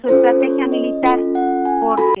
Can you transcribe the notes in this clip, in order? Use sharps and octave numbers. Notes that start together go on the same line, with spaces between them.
C#4 F4 A4 C5
C#5
D#5
C#4 F4 A4
F#5
G#5
F#4 A4 B5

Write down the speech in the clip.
su estrategia militar, porque